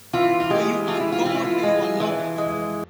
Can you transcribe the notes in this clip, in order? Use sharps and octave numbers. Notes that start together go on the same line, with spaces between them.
E3 F4
F4
G#3 G4
E3 F4
E4
F4
E3 F4
E4
F4
G#3
E3
G#3